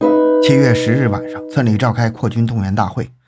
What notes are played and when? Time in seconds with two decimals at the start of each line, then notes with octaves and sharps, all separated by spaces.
0.01 D#4 B4 E5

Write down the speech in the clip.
七月十日晚上，村里召开扩军动员大会，